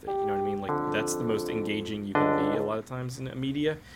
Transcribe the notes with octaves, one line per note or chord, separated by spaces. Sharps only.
G4
F2 D3
C#2 D3 D4 D#5